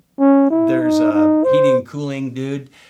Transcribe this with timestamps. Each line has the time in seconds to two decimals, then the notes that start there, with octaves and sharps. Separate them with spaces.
0.20 C#4
0.50 E4
0.82 D#4
1.13 D#4
1.44 C5